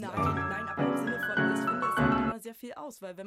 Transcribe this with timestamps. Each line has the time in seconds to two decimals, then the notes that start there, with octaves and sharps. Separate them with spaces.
0.17 F#2 D3 F#3 D6
0.26 E6
0.37 G#6
0.77 C#3 F#3 B3 D4
1.07 G#6
1.23 F#6
1.37 C#3 F#3 A3 F#6
1.67 E6
1.82 C#6
1.97 C#2 B2 A3 C#4 F#6
2.12 E6